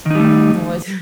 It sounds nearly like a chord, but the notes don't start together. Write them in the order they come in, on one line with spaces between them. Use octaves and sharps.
D#3 D#4 G3 A3